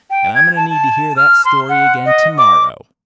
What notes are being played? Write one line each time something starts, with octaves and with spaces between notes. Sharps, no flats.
G5
G#6
A5
A5
F6
C6
F#5
D#5
D6